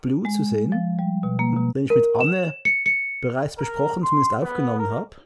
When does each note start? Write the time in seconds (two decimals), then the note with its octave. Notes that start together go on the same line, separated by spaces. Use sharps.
0.25 G#3
0.72 F3
0.99 G3
1.23 B2
1.39 A#3
1.57 B2
1.90 A#4
2.20 E7
2.65 C#7
2.86 C#7
3.59 A#4
4.03 C6
4.43 B3
4.78 A#4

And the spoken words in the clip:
Blue zu sehen, hm, den ich mit Anne bereits besprochen, zumindest aufgenommen habe.